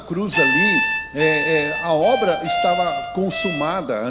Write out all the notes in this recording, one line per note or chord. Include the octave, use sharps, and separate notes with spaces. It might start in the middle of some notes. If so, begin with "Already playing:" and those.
A5
A5
G5
F5
E5